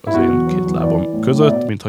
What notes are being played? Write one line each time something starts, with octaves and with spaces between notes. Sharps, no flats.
E4
B2 F#4
E2
F#3
E2
E3 D5
E3
A2
A2
E5
B2 D5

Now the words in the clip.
az én két lábam között, mintha